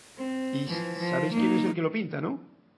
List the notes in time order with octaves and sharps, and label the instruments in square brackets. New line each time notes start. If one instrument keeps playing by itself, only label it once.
[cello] C4
E3 F3
F3
A#3 D#4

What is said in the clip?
¿Y sabéis quién es el que lo pinta, no?